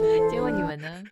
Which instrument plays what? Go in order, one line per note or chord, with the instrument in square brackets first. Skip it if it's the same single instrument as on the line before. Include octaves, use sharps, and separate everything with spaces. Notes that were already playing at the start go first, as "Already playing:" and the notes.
Already playing: [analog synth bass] E3 [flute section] A4
[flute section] C5
D4